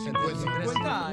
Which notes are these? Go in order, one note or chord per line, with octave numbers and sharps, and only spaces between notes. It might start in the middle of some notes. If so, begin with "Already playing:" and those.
Already playing: A3
E3 C#5 C#6
E3 B4 B5
B5
C#4 A4 A5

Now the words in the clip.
50, 50 años.